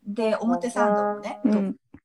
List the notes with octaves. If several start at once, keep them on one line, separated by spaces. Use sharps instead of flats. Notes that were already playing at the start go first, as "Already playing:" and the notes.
A3
F3
G#3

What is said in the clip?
で、表参道もね、うん